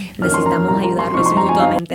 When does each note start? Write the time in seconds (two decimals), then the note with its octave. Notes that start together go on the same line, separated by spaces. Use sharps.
0.22 F2 D#3 A#3 C#4 F6
0.34 C6
0.46 A#5
0.68 C2 C3 G3 A#5
0.84 A#5
0.99 C6
1.14 C3 F3 C4 D#4 C#6
1.26 C6
1.37 A#5
1.49 G#5
1.60 G3 C4 D#4 F5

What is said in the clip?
necesitamos ayudarnos mutuamente.